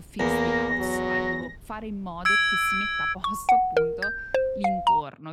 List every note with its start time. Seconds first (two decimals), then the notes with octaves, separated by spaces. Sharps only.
0.20 E2 A#3 A#6
0.78 F#3
2.25 E6 G#6 D7
3.24 C#6
3.49 F#5
3.77 A#4
4.02 G6
4.34 C5
4.64 F5
4.87 A#5